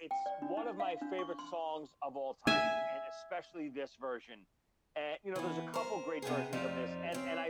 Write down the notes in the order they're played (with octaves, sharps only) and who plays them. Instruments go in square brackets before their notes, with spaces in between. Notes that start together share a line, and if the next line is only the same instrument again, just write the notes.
[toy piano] G5
D5
D4
D#4
F5
D4
C#6
C6
[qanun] E5 G#5
[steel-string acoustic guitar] E3 B3
A#4 C5
C3 B3 G4 G#4
F2 F3 G3 D#4 G4
C4 C#4